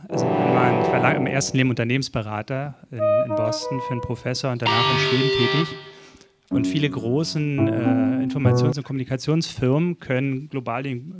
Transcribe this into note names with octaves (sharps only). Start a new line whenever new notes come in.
G2 A#2 D3 E3 F#3 G3
D#5
D#4
B4
G4 A#5
F#2
A2
C4
B2